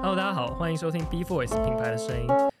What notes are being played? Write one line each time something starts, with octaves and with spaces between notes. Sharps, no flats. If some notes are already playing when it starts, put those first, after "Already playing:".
Already playing: C4
A3
C#4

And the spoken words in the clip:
Hello，大家好，欢迎收听 B Voice 品牌的声音。